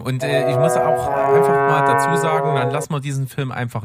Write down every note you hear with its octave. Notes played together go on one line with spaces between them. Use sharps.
B2 E5
E5
E5
D#5
E5
F#5
C#3 E5
G#4
A#4
G#4
C#3 G#4
A#4
B4